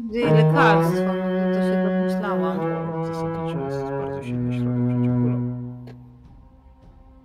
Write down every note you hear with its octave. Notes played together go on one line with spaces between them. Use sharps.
D#3
E3
F#3
F#3
E3
E3
C#3
B2